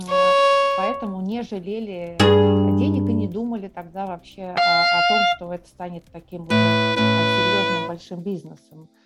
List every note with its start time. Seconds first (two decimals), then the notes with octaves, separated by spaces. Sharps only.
0.10 C#5
2.19 G2 G#4
4.58 F5
6.50 A2 B4
6.96 A2 C#4 B4